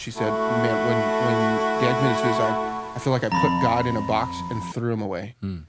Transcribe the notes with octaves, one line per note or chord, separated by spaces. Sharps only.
A3 E4 F#4
F2 A#5 B5